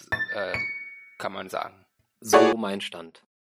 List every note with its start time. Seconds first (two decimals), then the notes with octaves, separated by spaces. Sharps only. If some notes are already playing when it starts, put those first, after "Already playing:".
0.12 A6
0.54 C#7
2.33 A3 E4 F#4 G#4 C#5 D5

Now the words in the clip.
äh, kann man sagen. So mein Stand.